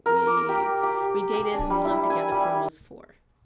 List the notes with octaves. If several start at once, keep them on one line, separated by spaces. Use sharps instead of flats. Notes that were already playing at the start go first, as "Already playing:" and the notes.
A#4
D6
G4
G4
G#5
D4
G3
E4
G#5
G3